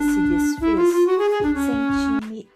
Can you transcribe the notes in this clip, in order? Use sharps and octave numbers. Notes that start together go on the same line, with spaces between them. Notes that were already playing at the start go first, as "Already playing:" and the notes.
Already playing: D4
E4
F4
F4
F#4
G#4
G#4
D4
C#4